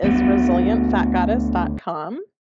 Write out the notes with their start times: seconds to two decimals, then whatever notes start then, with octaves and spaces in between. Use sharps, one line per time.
0.03 D2 A3 B3